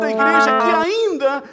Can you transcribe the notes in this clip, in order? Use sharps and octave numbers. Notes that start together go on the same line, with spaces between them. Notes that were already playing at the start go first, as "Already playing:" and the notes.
Already playing: A3
C#4
C#4
C4
A#3